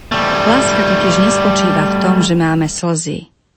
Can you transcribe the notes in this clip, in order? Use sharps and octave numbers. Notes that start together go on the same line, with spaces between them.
G3 A3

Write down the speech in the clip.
láska totiž nespočíva v tom, že máme slzy,